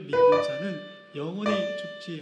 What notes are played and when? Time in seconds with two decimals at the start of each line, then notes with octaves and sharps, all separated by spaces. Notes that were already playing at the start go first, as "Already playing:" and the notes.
0.13 B4
0.32 D5
1.46 D5